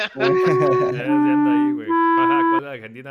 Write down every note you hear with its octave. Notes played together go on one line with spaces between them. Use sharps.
F#4
D4
E4